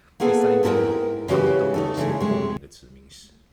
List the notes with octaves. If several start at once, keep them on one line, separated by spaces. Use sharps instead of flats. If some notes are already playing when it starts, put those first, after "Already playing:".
A#3 B3 G#4 A4 B4
G#2 B3 E4 A4 A#4 G5
C#3 E3 F#4 G4
A3 D#4 A4
C#3 E3 G#3 A3
C3 G#3